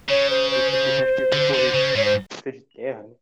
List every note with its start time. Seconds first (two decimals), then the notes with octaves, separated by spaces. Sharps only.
0.09 C#3 C#5
0.30 C5
0.51 C5
0.71 C5
1.33 D3
1.54 D3
1.74 C#3
1.96 G#2 C#5
2.05 C5